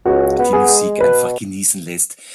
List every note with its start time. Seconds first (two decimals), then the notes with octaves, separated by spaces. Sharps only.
0.05 C#2 F#4
0.38 B3
0.53 G#4
0.68 G#3
1.01 B2 B4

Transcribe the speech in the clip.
die Musik einfach genießen lässt.